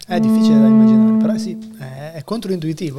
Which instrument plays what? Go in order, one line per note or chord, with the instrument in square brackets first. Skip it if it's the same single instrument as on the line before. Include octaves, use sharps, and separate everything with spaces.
[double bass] A3